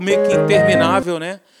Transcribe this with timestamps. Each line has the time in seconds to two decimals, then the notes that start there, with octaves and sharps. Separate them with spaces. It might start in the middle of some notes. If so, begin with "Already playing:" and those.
0.10 G#3 C#5
0.32 D#3
0.52 G#2 D#5
0.75 C4